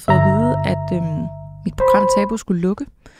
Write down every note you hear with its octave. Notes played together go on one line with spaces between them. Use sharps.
G1 E5 A#5
C5 B5